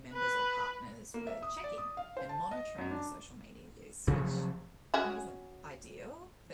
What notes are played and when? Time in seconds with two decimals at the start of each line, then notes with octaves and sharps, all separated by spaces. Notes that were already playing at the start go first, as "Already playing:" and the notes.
0.13 B4
1.14 A#3
1.27 E5
1.42 D#6
1.64 D5
1.78 D#6
1.97 F5
2.17 C5
2.29 A5
2.51 D#5
2.78 F#2
2.91 D4
4.07 C3 F3 F#3 A3
4.94 C#4 F#4 G#4